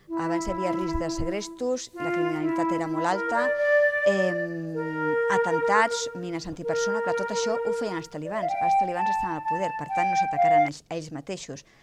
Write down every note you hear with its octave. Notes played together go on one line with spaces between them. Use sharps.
E4
F4
E4
E4
A#4
D5
D5
A#4
A#4
D5
E5
F5
G5
A5
A5
G5
F5